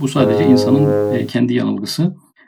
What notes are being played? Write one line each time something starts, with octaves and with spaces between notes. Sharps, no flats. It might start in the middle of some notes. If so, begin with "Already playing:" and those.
G#2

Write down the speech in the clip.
Bu sadece insanın e, kendi yanılgısı.